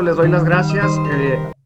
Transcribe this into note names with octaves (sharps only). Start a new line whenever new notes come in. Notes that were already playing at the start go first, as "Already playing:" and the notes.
Already playing: G3 D#5
D#3
G3
D#5
D#3 C5
C5
G4
D#3 A#4
A#4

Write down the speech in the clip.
les doy las gracias. Eh,